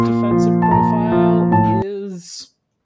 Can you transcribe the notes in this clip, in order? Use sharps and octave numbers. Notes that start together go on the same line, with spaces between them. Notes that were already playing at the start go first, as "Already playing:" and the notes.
Already playing: A#2 C6
F3
A5
A#2 A#5
F3
A2 A5